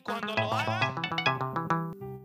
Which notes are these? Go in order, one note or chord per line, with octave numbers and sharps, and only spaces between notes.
G#3
G#3
A2 E5 G#5
A2
F#5 A5
A2
C3 E5 G#5
E3
F#5 A5
E3
F#5
C3 E5 G#5
C3
E3
E3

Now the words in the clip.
cuando lo haga,